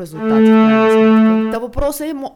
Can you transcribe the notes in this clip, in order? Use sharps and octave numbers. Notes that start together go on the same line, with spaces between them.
A3